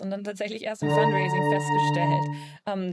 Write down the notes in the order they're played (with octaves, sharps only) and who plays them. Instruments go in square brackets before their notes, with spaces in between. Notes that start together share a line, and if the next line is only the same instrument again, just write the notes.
[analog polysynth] D3 A#5